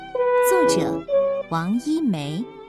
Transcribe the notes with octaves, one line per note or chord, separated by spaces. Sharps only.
B4
E2 C#3 E3
C#5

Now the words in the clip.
作者王一梅、